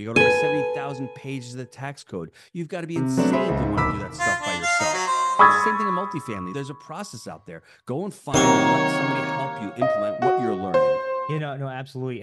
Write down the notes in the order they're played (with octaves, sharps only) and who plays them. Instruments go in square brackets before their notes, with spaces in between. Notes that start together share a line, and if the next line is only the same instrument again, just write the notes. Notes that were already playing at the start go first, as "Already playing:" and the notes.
[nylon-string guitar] A4 B4 [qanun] G#5
[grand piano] C3
F#3 A3 B3 C4 D4
G#4 C5 E5 B5
C#2
G#2
E1 D#2 B5 D6 E6 B6
[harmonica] F4
D4
F5
D#4
F#3
C5
[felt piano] B5 C#6 D#6 E6 G#6 A6
[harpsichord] C3 C6 C#6 [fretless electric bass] D#3 [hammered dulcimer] F#3 A#3 [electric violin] C#5
[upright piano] D#5
F#4
C5